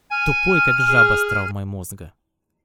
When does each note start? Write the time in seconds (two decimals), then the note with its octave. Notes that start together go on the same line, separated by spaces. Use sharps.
0.11 G#5 F6
0.89 G#4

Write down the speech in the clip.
Тупой, как жаба с травмой мозга.